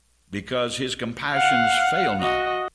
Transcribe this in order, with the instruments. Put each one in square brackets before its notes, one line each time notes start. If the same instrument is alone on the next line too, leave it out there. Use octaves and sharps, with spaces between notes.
[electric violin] F5 F#5
F#4 D#5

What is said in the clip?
because his compassions fail not.